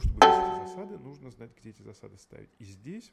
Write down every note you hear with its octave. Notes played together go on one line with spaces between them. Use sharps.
F#3 G3 A4